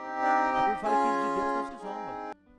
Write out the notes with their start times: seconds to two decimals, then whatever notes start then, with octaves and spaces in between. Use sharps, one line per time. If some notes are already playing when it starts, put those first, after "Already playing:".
Already playing: C4 D#4 G4
0.22 D4 D5
0.54 D#4 D#5
0.85 C#4 F4 G#4 G#5
1.79 C4 D#4 G#4